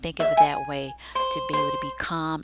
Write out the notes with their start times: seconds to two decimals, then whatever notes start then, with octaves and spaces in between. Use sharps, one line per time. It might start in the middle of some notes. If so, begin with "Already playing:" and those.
0.20 E5
0.37 G#5
1.15 C5
1.53 C5